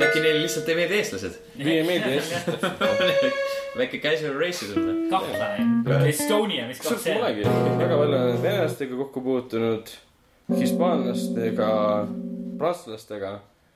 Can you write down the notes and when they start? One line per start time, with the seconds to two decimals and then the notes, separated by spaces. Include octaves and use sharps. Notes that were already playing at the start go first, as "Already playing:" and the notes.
0.01 A#4 E5 F#6 A6 C7
2.82 C#5
4.76 E4
5.34 D#5
5.59 A#3
5.86 C#3
6.19 D4
7.44 B2 F3 G#3 B3
10.49 F#3 A#3 B3 G4 C5 C#5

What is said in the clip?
äkki neile lihtsalt ei meeldi eestlased. ei meeldi jah. väike casual racism. kahtlane, Estonia, mis koht see on? väga palju olen venelastega kokku puutunud, hispaanlastega, prantslastega.